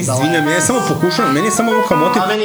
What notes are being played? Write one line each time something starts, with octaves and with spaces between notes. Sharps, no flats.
G5
D#4
G4
D#4
C4
F#4
F4
B4
B3
F#5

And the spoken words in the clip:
izvinjam, ja samo pokušavam, meni je samo ovo kao motiv A meni